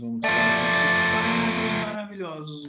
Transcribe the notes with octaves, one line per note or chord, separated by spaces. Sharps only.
F3 A3 D5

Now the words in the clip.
vamos para os nossos quadros maravilhosos